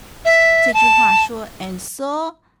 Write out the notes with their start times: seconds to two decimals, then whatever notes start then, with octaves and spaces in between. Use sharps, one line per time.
0.25 E5
0.74 A5